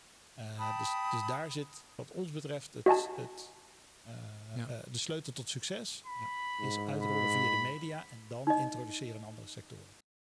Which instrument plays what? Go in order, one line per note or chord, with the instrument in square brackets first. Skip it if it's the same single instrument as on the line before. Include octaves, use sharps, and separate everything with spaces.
[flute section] G5 A5 B5 D#6
[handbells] F#4 D#5 G#5 A5
[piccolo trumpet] B5
[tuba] G#2
[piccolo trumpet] B5
[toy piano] D#4 D#5